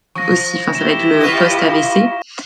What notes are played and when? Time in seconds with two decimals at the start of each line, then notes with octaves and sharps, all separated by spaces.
0.15 F3 C#6 A#6
0.75 E4 G4 E7 G7
1.21 F4 B4 D#5 C#6 A#6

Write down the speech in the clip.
aussi, enfin ça va être le post-AVC,